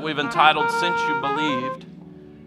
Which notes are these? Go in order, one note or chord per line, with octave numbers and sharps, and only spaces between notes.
A#3
F4
A#4
A#4
G#4
A#4
C5
C5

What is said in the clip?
we've entitled Since You Believed.